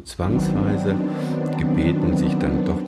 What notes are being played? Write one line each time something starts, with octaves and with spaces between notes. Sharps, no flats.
D#3 F#3 B3 C4 D4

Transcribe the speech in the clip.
zwangsweise gebeten, sich dann doch